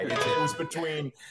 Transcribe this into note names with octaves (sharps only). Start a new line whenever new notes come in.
E4
G#4
B4